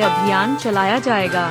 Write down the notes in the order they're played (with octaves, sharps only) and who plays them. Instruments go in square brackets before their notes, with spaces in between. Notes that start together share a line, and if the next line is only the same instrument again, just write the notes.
[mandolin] B3 D4 A4